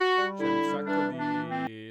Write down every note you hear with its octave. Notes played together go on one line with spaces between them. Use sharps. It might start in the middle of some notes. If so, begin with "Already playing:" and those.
Already playing: F#4
G3
D3 E4
G3
E3 D4
E3
D4
E3
C4